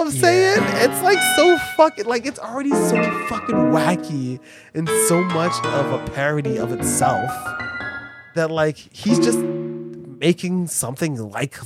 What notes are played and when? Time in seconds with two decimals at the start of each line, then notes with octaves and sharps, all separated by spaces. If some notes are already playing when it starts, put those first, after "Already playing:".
0.56 C#3 G3
1.14 F#5
2.71 F3 G#3 D#4 F4 A4
2.95 D6 A6 A#6 C7 D#7 E7
3.34 D#6
3.52 D#3 B3 D#4
4.86 A3 E4 A4
5.13 C6 C7
5.29 A#2 A#3 E5
5.47 C#6
5.64 A#2 D#3 A#4 B4
6.45 A3
6.59 F4
6.79 G1
7.02 F#5
7.29 D#6
7.46 F6
7.60 B6
7.80 G#6
9.09 D#3 A#3 E4 F4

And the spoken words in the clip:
I'm saying? Yeah. It's like so fucking like it's already so fucking wacky and so much of a parody of itself that like he's just making something like